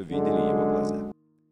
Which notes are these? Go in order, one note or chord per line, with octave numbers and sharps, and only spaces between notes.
F#2 D3 G#3